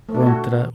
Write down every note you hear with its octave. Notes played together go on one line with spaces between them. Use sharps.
A3
D4
A4
F#4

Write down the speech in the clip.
contra